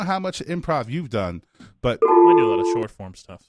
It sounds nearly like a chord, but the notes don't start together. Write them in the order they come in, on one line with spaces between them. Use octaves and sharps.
A4 F#4 A5 F4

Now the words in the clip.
how much improv you've done, but Well, I do a lot of short form stuff.